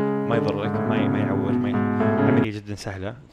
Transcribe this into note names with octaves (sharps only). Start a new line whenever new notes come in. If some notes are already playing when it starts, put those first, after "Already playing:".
Already playing: C#3 G#3
D3
G#2
A2
B2
C#3
B2
G#2
A2
C#3
B2